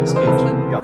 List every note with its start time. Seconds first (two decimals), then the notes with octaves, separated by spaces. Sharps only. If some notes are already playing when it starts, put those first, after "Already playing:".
Already playing: C#2 C3 E3 G#4 A#4
0.16 C5
0.27 C#2 C3 E3 A4 B4